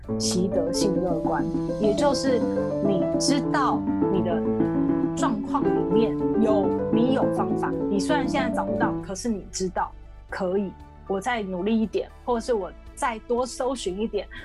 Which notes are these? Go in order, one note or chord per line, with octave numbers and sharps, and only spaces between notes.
A2
A2
A2
F#2 D5
F#2 C5
A4
E3 B4
E3 C5
E3 D5
E3
E3
E3
E3 C5
G2 E5
E3 D5
E3 C5
G2 C5
G2 B4
D3 C5
D3 D5
E3 E5
D5
E3 E5
E3 D5
E3
D3
D3
G2
G2
E3 A4
A2
A2
A2
E3
F#2
E3
E3
F#2
F#2
F#2
E3 G4
F#2 A4
D3 A4
D3
F#2 A4
D3 G4
G2 G4
G2 A4
D3 B4
E3 B4
A2 C5
E3 C5
A2 F#4
E3 F#4
F#2
B4
F#2 A4
F#2
E3 B4
G2
G2 E5
G2 D5
A2 D5
E3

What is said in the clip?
习得性乐观，也就是你知道你的状况里面有你有方法，你虽然现在找不到，可是你知道可以，我再努力一点，或者是我再多搜寻一点，